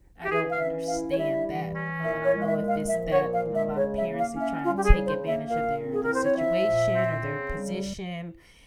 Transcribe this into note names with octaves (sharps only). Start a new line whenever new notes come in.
G4
E3 G#4
F5
C#4 E5
E4 F5
C#5
G3 E5
E3
C#4
A#2 E5
C#5
G#3
F5
E5
A#2
F5
F3 E5
C#5
A#2
F5
G#3
E5
C#3 C#5
E5
A#3
F5
C#4
E5
G3 F4
G4
G#4
C#3
C5
A#3
E5
A#2 F5
C4
G#4
E4 A#4
C5
C#5
F3 E5
A#2
C4
C#3
G3